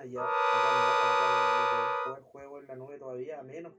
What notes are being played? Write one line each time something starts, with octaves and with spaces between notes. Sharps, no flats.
A#4 B4 C#5 A5 D6 D#6